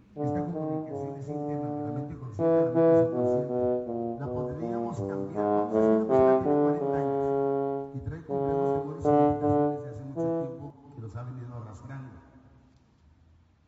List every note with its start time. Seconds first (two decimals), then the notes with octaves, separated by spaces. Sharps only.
0.17 D3
0.53 D#3
0.90 C#3
1.28 D3
2.39 E3
2.75 E3
3.13 B2
3.49 B2
3.86 A#2
4.24 B2
4.60 A#2
4.97 G2
5.35 G#2
5.72 A2
6.09 C3
6.45 D3
6.82 C#3
8.30 C#3
9.05 D3
9.42 D3
10.16 E3